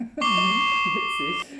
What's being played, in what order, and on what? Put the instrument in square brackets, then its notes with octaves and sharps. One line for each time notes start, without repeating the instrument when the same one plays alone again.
[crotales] C#6 D6 C7 G7